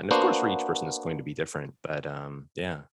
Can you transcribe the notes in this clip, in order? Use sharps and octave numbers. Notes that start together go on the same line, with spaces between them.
A#3 B3 D4 F#4 C5